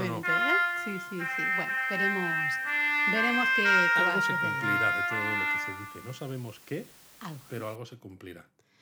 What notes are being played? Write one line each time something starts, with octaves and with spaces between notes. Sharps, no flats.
F4
C4
C4
D4
C5
A#4
A#4
F4
D4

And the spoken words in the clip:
realmente. ¿eh? Sí, sí, sí. Bueno, veremos, veremos qué, qué va Algo a se cumplirá de todo lo que se dice. No sabemos qué, Algo. pero algo se cumplirá.